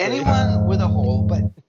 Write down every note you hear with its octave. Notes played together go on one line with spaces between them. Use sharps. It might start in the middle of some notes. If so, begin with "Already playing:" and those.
B1 F2 G#2